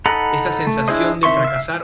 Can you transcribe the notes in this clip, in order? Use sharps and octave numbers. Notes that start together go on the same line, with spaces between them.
D#4 A4 F#5 A#5 B5
A3
D4 E4 G#4 C5 D#5
D#3 C4 E5 C6 C#6
E5 F5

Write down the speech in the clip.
esa sensación de fracasar.